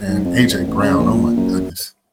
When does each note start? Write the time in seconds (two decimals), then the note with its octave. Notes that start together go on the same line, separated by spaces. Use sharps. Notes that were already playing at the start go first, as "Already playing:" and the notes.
0.08 G#2
0.25 F2
0.50 C2
0.67 A1
0.82 C#3
0.98 A#1
1.13 A#2
1.37 F#2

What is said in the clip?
And AJ Brown, oh my goodness,